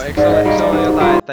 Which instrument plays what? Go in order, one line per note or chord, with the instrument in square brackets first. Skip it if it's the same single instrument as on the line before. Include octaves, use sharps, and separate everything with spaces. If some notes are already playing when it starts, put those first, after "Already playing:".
[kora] G#2 [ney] D5
[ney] D#5
[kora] D#3 G3 A#3 [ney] D#5
[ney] D5
[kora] G#2 [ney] G4
[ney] D#4
[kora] D#3 G3 A#3 [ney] F4